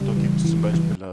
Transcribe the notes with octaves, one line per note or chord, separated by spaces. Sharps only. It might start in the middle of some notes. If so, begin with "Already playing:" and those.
Already playing: C#3 G3
E3
E3
E3